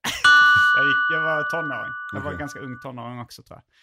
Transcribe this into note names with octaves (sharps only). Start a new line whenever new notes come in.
D6 F#6 F#7